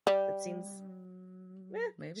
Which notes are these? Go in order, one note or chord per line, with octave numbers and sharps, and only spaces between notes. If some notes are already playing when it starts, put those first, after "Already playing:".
G3